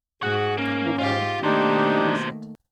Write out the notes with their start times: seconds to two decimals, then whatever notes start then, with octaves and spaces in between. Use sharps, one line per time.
0.23 G#2 F#4 G#4 F#5
0.58 A#3 C#4
0.99 G#2 F4 G4
1.43 B2 D#3 A3 A#3 D4 D#4 G4 C5